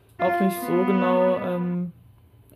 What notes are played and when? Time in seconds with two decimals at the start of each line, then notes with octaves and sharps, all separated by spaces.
0.19 F4
0.60 B3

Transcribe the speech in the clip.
auch nicht so genau, ähm,